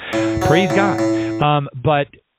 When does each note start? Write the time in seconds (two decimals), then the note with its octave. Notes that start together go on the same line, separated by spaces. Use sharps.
0.13 A2
0.42 F#3
0.70 A2
0.99 A2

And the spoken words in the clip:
Praise God. Um, but